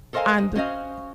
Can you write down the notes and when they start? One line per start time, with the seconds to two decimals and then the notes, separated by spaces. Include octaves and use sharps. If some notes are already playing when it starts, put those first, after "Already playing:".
0.13 A4 A#4 C5 D#5 F5 G#5
0.38 G#3
0.55 C#4 F#4 C5 D#5 F5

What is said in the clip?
and